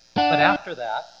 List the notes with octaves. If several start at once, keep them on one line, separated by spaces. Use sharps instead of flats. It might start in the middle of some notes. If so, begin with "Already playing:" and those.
D4 F#5
F#5